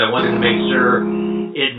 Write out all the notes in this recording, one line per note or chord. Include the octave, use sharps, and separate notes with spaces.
F3 G#3 E4 G#4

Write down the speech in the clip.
I wanted to make sure it